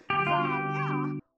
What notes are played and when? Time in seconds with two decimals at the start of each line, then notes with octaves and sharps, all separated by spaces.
0.10 D3 G4
0.27 F4
0.35 G3 B3 D4 F#4
0.45 G4
0.62 D3
0.87 G3 B3 D4 F#4